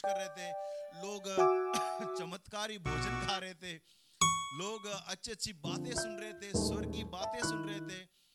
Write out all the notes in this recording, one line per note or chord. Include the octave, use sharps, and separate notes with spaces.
D5 G5
F#4 E5 F#5 G#5 D6 E6
A#1 B2 F#4 C#6 D6 E6
C#6
D3 F3 C4
F4 E5 G6
D#1 A1 D#2 G#3 A3
E5 A5
D#3 E4 C#6 F#6